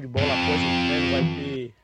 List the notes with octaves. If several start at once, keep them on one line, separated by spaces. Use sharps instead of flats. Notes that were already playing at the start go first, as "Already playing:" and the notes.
F2 G#2